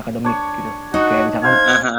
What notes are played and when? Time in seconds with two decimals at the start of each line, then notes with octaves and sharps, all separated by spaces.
0.24 D4 C#5
0.94 D#4 F#4 F#5
1.43 C5 F5 G#6